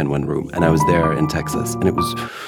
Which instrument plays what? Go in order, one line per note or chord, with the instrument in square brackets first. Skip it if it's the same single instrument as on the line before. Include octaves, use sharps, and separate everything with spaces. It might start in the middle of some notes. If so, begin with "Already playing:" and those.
Already playing: [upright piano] D2 D3 F3 G#3
D#2 D3 G#3 B5
B5
D6
A#2 F#3
D6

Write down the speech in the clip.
in One Room, and I was there in Texas, and it was